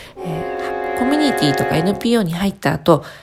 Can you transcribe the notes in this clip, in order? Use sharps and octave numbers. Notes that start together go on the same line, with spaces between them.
G3 C4 C#4 F4 F#4 G#4